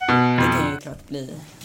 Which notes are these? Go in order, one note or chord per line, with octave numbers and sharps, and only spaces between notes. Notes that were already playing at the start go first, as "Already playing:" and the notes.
Already playing: F#5
B2
F2